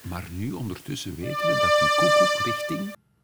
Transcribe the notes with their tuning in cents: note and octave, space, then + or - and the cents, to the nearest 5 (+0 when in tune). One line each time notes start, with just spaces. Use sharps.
D5 +20